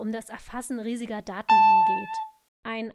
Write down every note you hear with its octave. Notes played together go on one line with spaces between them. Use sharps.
A5